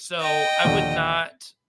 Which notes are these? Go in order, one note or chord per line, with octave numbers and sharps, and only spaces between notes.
D#5 G5
D#2 A#2 D3